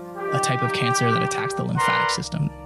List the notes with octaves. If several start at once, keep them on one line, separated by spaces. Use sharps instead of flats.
G4
A#4 B4 D5 F#5 A#5 C6